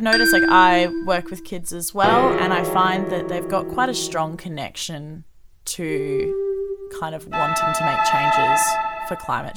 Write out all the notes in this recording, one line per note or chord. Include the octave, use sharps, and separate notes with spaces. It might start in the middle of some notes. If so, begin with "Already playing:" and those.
E4 G6
D#3 E3 F#3 G3 F4 G#4
G4
E5 A5